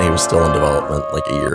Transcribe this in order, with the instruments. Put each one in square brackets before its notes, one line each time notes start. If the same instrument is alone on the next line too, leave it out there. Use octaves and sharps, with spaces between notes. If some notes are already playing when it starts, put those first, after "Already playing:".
Already playing: [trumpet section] A3 C#4 F4 C5 D5
C5 D5
C#5 D#5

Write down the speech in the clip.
he was still in development like a year